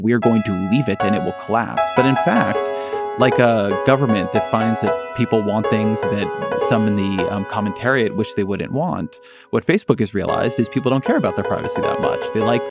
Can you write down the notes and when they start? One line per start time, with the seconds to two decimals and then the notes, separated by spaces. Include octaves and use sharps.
0.22 E5 G#5
1.00 C#5 F#5
1.77 E5 G#5
1.96 F#5 B5
2.16 E5 G#5
2.35 C#5 F#5
2.54 G#4 C#5
2.93 G#4
3.20 G#4
3.32 B4
3.70 G#4 C#5
4.09 C#5 F#5
4.35 E5 G#5
4.61 C#5 F#5
4.87 B4 E5
5.64 G#4 C#5
5.83 G#4
6.03 B4
6.22 G#4
6.42 C#5
6.52 B4
6.61 G#4 C#5
7.18 B4
10.28 G#4 C#5
11.06 B4
11.25 G#4
11.45 B4
11.64 B4
11.76 B4
11.83 G#4 C#5
12.03 B4
12.22 B4
12.41 G#4 C#5